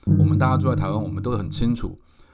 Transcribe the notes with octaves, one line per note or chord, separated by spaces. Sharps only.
G2 D3 D#3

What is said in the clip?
我们大家住在台湾，我们都很清楚，